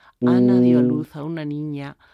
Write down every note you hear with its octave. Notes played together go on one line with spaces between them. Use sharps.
B2